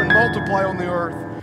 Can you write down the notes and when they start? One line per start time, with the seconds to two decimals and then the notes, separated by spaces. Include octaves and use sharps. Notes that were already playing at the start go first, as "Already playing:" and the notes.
Already playing: E2 D3 F3 A6
0.10 G#6